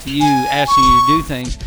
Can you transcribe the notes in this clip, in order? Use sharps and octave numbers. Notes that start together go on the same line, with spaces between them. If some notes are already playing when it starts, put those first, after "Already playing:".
G#5
C#6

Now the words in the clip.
to you, asking you to do things.